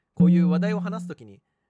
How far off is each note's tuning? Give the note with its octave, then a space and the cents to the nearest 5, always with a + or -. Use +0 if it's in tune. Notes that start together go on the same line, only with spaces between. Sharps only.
F3 +25